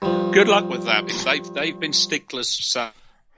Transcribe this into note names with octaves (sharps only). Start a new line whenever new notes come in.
G2 F3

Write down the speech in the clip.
Good luck with that because they've they've been sticklers saying